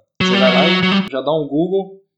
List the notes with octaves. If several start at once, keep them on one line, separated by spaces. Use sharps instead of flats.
F#3
G3
F#3
F#3
G3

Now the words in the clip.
você vai lá e já dá um Google